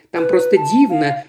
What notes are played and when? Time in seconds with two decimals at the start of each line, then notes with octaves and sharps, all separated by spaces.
0.17 B4
0.56 A5
0.90 F5